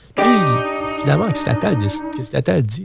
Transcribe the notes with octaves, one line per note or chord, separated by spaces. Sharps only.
D4 D#4 G4 D5 G5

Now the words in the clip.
Puis, finalement, qu'est-ce que la table dit? Qu'est-ce que la table dit?